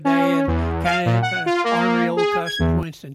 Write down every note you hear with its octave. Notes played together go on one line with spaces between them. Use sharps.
C#4
E2
F5
A#2
F#5
F4
A#3
G#4
G#6
E2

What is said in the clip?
day and kind of had an ornery old cuss was Winston